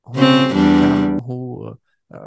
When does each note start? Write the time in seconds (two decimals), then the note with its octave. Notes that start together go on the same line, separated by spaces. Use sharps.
0.16 C#3 C4
0.52 E2 G3 D4